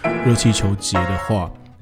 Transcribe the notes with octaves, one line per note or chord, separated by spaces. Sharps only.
F1 A#2 E3 E5 D7
C5 C#5 F5 A#5 E6 A#6